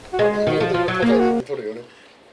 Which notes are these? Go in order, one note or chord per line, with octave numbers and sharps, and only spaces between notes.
F#4
G#3 G#4
D#3 F#4
F3
F3 F4
F#3
A#3
G#4
F#4